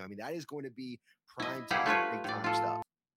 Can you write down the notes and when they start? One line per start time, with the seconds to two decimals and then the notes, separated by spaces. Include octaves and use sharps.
1.40 E4 D#5
1.70 G3 A#3 E4 G4 G#4 F#5
1.86 A3 F4 B4 C#5
2.24 A2 D5
2.44 F4 A4